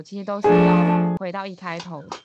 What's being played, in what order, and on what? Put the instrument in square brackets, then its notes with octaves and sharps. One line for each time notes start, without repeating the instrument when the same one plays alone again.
[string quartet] F3 A3 D4 [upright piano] G#4